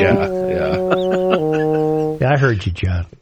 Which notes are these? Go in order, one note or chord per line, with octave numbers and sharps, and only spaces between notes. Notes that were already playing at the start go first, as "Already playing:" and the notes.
Already playing: G3
F#3
D#3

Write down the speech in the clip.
Yeah, yeah. Yeah, I heard you, John.